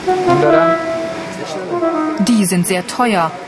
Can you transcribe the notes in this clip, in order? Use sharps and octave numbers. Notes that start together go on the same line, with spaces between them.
F#4
F4
F4
E4
F4
E4
D#4